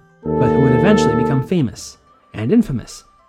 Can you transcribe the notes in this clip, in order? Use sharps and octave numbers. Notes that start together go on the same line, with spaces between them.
D#2 A#3 A4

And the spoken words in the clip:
but who would eventually become famous and infamous